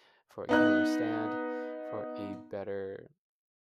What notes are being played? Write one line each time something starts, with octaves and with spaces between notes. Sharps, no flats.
B3 D#4 F#6